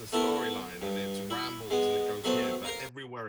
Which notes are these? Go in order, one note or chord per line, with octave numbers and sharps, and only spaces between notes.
A3 B3 E4 A4 A#4
G2
E4
G#3 B3
F#3 A3 B3 C4
A#4 F5 A#5